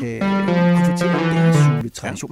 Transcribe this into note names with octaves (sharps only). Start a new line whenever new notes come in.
G3
F3
F3
D3
E3
E3
D3